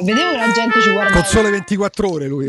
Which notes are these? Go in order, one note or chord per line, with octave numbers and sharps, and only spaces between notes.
A4
A#4
A4
G4
F4